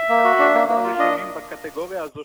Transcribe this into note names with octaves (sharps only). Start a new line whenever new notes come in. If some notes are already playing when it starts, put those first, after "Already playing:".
Already playing: E5
A#3
F#4
D4
A#3
A#3
F4
D4 D#5